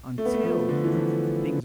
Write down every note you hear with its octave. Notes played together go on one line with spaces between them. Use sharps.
A3
B3
A3
F3
D3
E3
F3